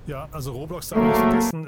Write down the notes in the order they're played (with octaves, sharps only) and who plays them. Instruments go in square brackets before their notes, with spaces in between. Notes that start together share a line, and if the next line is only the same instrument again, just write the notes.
[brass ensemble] G#2 F#3 A3 [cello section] A#3